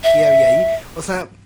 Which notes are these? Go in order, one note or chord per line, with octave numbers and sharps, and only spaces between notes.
E5